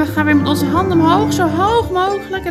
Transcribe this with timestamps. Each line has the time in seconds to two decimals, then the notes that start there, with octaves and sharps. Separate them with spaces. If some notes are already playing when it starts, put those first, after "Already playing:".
0.17 G2
0.41 F3
0.67 G2
0.92 D3
1.17 G2